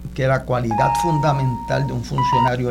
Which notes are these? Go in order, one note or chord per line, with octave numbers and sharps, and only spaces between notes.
G#5
A#5
B5
A#5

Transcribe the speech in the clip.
que la cualidad fundamental de un funcionario